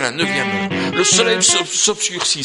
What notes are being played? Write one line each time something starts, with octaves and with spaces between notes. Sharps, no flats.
G3
F#2 E3
G#4
F#3
F4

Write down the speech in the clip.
la neuvième heure. Le soleil s'obscurcit,